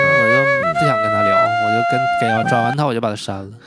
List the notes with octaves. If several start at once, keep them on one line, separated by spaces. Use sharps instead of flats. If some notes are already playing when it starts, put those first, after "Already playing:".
Already playing: C#5
E5
F5
E5
F5
G5
F5
G5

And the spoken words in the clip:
我就不想跟他聊，我就跟给完转完他我就把他删了。